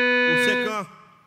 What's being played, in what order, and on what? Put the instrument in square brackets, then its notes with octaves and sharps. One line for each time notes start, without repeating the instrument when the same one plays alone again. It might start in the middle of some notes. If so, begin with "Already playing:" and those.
Already playing: [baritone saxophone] B3